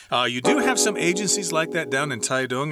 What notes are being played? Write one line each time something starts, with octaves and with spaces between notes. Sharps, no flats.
B3 D4 F#4 G#4